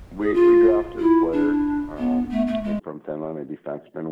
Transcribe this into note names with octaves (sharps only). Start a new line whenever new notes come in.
G#4
F4
E4
D4
B3
A3
A3
G#3